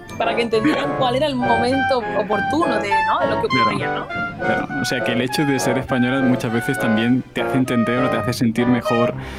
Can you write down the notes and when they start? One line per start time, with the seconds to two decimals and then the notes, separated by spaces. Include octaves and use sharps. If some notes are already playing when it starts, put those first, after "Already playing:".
0.22 A2 F3 G#3 B3 D4
0.52 C#5
0.82 D3 F3 G#3
1.41 A2 F#3 A#3 D4 G5
1.71 G5
2.01 C3 F3 G#3 G#5
2.30 G5
2.60 A2 E3 A3 D4 G#5
2.91 A5
3.19 E3 A3 C#4 A#5
3.50 C6
3.79 D3 G3 B3 F#5
4.09 F5
4.39 C#3 F3 A#3 F#5
4.69 F#5
4.98 A2 F3 A3
5.29 G#5
5.58 A2 F#3 A#3 D4
5.87 G5
6.18 A2 F3 A3
6.47 F#5
6.77 A2 E3 G#3
7.36 A#2 F3 A#3 C#4 F5
7.67 D#5
7.96 D3 G3 C4
8.56 B2 G3 B3 D5
8.85 D#5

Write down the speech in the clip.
para que entendieran cuál era el momento oportuno de, ¿no? de lo que Claro. ocurría, ¿no? Claro, o sea que el hecho de ser española muchas veces también te hace entender o te hace sentir mejor,